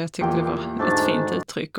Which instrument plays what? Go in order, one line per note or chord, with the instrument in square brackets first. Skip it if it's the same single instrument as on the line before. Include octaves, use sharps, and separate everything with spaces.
[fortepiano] E2 G4 G5 [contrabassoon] A#2
[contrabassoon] D2 [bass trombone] G#2 [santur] A3 D4 A5